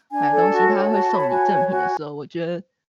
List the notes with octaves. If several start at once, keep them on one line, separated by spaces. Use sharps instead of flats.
D4 G#5
A4
F#4 A5
C#5
G#5
F#4 A5
C#5 B5
A5
F#4 G#5
C#5
F#4 G#5